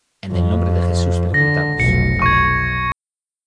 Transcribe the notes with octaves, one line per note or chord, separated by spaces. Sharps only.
F2
D3 A#6
F1 B1 C#7
B1 C#6 G#6